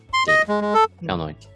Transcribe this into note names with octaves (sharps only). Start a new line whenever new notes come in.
C6
D#5
G#3
G#3
A4